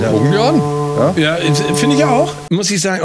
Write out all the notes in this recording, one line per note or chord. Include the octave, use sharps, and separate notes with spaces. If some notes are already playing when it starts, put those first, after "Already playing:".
D3
D3